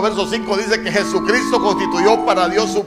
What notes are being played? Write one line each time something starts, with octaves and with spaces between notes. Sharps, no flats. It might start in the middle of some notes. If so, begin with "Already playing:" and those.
Already playing: A3 D6
F#4
A3
A3
E4 C#6
C6
C#4 C#6
C6
E4 B5
A#5
A#3 A5
G5
E4 F#5
G3
G3